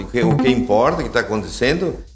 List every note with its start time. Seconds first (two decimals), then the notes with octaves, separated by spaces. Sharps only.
0.23 F3
0.31 D3
0.39 C4
0.47 B3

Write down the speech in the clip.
o que importa que está acontecendo